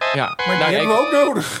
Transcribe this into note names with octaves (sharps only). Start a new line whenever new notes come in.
C5 D#5 E5 G#5 A5
D#6
B4 F#5 G#5 C6
D5 D#6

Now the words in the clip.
ja. Maar nou, die ja, hebben we ook nodig.